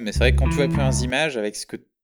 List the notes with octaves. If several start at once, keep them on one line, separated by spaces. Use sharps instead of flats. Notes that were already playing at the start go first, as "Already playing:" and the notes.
C#2
E3
C#2